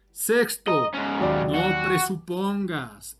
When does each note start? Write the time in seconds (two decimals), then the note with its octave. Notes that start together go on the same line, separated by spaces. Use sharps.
0.68 D#5 A#5
0.94 G#2 C#4
1.19 D#2 F#3 D5
1.55 F#4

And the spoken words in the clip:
Sexto, no presupongas.